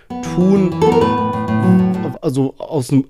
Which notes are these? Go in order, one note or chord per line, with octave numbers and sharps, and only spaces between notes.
B3
E3
E3
E3
E3
A4
B3
A#4
A2 B4
A2
A2
A2
F#3
A2
A2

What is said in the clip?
tun, also aus,